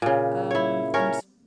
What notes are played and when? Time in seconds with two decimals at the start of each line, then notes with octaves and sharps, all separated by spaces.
0.02 A#2 C#3
0.51 E4 C#5
0.94 C#4 A#4 C#5